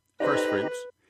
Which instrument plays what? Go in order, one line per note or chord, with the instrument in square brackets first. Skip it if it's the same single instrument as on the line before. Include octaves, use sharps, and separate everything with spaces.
[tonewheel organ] D#4 G4 A#5 [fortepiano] A4 C5 D5 [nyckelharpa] B4